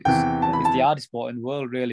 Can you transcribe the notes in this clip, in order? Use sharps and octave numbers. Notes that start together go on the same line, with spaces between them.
E2 C3 E3 G5
A5
B5
A5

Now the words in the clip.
It's Yeah. it's the hardest sport in the world, really.